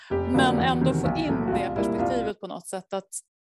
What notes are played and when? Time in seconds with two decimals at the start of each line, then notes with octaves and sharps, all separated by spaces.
0.10 F1 G4
0.34 F2 D3 F#3 A#3
0.58 E2 F#4
0.81 C3 D#3
1.05 B1
1.28 A2 F#3 A3
1.48 F#4
1.52 C2 F4
1.75 A#2 G3 A#3 E4
1.99 C2 F4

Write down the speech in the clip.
Men ändå få in det perspektivet på något sätt att